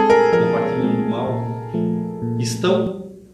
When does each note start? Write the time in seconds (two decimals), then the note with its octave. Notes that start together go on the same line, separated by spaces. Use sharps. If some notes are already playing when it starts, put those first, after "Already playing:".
Already playing: G#3 C4 G#4 A4
0.10 A#4
0.33 F3 A#4
0.80 G#3 C4
1.27 A#2
1.74 F3 A3
2.22 A#2
2.69 A3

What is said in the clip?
compartilhando do mal, estão